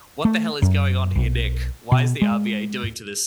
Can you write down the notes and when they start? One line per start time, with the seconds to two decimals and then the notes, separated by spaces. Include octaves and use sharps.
0.25 A3
0.62 F#2
1.16 B1
1.92 B2
2.22 G#3